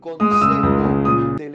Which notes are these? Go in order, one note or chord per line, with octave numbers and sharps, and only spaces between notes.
G#3 D#6
D#6
C#3 E6
E6
C#2
C#3
A#2 D#6